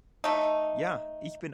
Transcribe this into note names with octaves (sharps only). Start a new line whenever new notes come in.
A3 D#4